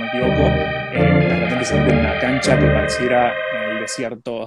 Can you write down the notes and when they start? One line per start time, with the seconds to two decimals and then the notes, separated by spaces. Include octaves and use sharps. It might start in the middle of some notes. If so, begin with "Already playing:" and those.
Already playing: D#5 G5
0.21 D2 C3 D#3 G3
0.95 F2 D3 F3 D5 F5
1.20 F5 G#5
1.45 D#5 G5
1.70 D#2 D3 G3 D#5 G5
1.88 F5 G#5
2.07 D#5 G5
2.26 D5 F5
2.44 D2 D3 G3 C5 D#5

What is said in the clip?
me equivoco, eh, de repente se mete en una cancha que pareciera en el desierto